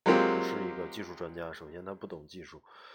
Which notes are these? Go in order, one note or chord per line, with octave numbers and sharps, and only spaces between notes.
F#3 G#3 A#3 C4 F4 G4